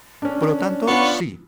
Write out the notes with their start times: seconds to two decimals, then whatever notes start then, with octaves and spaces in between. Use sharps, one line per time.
0.22 C#4 D4
0.87 B3 D4 F4 C#5 C#6